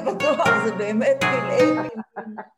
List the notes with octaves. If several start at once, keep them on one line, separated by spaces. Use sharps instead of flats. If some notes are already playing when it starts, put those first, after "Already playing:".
Already playing: F3 C#4
C#5
C3 F#3 C4 A#4
C3 F#3 C4 G#4
D#4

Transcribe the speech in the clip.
בדואר, זה באמת פלאי פילים.